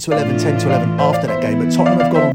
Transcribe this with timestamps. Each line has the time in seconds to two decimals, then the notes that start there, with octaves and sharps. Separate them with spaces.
0.11 A2 E3 A3 D4 F4 D5 F5
0.69 D5 F5
0.98 C5 E5
1.13 D5 F5
1.27 E3 B3 E4 C5 E5
1.86 D5 F5
2.00 D5 F5
2.14 C5 E5